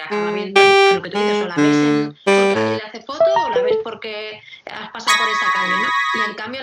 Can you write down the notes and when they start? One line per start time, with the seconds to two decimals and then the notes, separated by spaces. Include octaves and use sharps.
0.11 G#3
0.56 G4
1.15 G#3
1.57 D3
2.27 G3
2.55 A2
3.20 E5
3.36 A#5
3.56 B4
3.71 A4
5.07 B5 C#6 D#6 G#6 A#6 B6